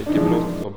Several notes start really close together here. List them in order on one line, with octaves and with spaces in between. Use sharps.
D4 D#4 E3 G#3 F3